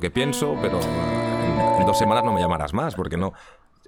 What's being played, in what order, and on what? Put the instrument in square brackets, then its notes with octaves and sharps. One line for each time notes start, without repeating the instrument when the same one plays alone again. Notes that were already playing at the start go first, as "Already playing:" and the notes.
[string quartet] B3
A#2 D4 E4
[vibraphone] C#5 A5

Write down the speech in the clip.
que pienso, pero en, en dos semanas no me llamarás más, porque no...